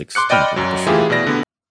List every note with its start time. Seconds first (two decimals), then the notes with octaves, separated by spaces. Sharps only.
0.15 C6 D6 F#6 C#7
0.30 D5 D#5 G5 B5 F6
0.56 F#2 F#3
0.87 E3 A3 E4 F4 G4 G#4
1.10 B2 E4 D5 A#6
1.27 D3 B3